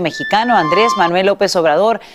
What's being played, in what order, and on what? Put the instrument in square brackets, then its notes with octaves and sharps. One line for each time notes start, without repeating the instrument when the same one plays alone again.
[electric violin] A6
C6 D6